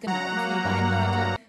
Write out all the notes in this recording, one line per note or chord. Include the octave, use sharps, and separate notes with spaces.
F#3 F#5 A#5
A#3
G2
G2